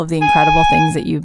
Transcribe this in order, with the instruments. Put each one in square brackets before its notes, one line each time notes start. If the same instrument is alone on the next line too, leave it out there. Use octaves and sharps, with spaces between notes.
[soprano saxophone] G#5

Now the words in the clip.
of the incredible things that you've